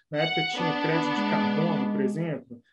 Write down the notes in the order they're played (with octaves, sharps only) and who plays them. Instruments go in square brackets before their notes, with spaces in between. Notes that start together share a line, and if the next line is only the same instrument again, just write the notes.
[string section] F#5
B3 D4
[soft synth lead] G#3